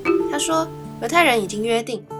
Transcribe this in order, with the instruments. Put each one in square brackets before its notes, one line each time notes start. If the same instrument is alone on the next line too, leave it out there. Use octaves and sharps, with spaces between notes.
[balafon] E4 F4 G4